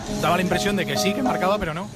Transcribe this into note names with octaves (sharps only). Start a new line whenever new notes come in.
G#3
D#5 F#5
D#5 F#5
D#5 F#5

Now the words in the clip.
daba la impresión de que sí, que marcaba, pero no.